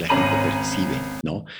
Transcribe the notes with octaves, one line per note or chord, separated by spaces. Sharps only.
G#1 C#4 A#5 D#7 F#7